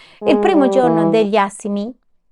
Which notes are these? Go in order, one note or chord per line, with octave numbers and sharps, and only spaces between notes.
G#3
G3
E3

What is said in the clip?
Il primo giorno degli asimi